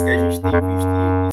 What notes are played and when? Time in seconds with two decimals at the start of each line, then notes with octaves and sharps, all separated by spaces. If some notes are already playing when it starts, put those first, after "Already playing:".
Already playing: F2
0.44 F#2
0.52 F2
0.61 F#2